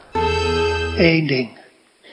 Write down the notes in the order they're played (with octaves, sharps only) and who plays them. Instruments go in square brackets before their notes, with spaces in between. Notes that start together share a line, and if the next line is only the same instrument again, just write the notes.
[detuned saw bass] E2 [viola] G#4 [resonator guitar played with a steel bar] A4 [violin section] E6 G6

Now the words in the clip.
één ding